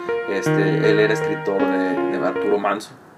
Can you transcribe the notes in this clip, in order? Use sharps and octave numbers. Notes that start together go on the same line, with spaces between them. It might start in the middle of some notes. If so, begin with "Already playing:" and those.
Already playing: F4
A#4
D#3
A#4
A#4
C#4
F4
A#4